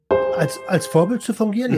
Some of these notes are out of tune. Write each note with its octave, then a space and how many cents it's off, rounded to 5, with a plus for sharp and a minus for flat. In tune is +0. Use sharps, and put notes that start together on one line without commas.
G#4 -40 C5 +0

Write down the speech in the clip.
als, als Vorbild zu fungieren, mhm.